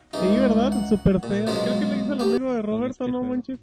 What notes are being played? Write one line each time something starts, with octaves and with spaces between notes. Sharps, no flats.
C#2 E3 D#4
F#5
A#2
B2 F3 F#3 G#3 C#4
B3 G4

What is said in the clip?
Sí, ¿verdad? Súper fea. Creo que le hizo el amigo de Roberto, que ¿no, manches?